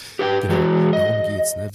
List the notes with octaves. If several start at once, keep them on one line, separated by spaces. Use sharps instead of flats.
G4 B4 F#5 G5
E3 G#3 F#4
D#5